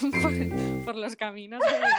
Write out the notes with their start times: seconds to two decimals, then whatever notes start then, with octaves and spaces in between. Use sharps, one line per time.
0.13 F2 C7 D7
0.51 C2 G4